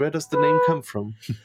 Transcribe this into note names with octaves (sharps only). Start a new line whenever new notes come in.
B4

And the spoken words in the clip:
Where does the name come from?